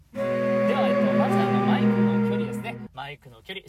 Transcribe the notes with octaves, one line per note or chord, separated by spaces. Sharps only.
B2 G#3 C#5
G4
A#4